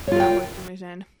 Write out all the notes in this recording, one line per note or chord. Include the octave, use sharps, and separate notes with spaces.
F4 A#4 C#5 G5